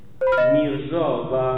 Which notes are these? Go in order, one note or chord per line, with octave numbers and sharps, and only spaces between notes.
C5
B5
F6
D#5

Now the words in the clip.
میرزا و